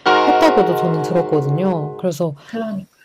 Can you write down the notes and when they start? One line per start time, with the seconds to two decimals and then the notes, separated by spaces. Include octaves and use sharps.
0.06 G#2 F#4 A#4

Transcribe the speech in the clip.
했다고도 저는 들었거든요. 그래서 그러니까요.